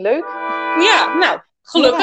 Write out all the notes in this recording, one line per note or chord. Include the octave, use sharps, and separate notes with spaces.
A3 E4 B4 D5 G5 D6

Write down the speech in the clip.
Leuk. Ja, nou, gelukkig.